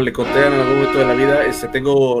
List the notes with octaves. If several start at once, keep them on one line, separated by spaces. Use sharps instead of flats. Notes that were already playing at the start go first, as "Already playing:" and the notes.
D#4 F#4